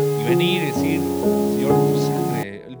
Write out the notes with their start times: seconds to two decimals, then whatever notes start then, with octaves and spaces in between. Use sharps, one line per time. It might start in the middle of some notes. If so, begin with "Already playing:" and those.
Already playing: D3 G#4
0.28 F3
0.76 F#2
1.23 G#3
1.70 D3 G#4
2.17 F3